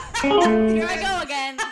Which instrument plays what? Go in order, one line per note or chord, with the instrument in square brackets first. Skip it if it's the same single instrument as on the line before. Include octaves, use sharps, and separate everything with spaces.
[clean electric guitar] C#4
G#4
F4
A3